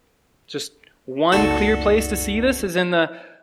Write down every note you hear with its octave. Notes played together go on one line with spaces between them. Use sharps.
F#1 C#2 D#4 F#4 A4 D5 C#7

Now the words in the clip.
Just one clear place to see this is in the